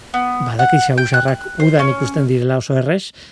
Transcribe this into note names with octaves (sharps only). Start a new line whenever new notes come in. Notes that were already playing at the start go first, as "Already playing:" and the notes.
B3
F#5
G5
F#6
F#6
C5
C#4